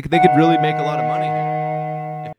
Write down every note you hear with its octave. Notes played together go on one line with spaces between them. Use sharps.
D#3 F#5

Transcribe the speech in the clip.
they could really make a lot of money here. If